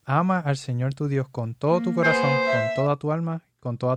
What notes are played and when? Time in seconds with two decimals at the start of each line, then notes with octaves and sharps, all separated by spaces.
1.67 A#3
2.03 A#3 B3 G#4 C5
2.44 E5